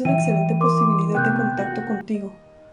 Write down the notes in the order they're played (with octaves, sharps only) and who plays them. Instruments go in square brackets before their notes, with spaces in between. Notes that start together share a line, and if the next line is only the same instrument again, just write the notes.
[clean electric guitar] E3 [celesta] E5 G5 D#7
[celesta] A#4 C6 D6
[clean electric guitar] C3 A3 B3 [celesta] G5 F#6 G6
[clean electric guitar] F#4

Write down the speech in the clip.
una excelente posibilidad de contacto contigo.